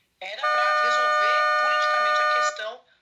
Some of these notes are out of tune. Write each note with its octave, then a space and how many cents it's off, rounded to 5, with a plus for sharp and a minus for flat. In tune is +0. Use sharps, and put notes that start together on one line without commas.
D#5 -45 F#5 -20